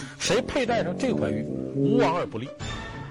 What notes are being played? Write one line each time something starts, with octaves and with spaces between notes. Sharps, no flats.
F1
F#1
D2
C2
C#3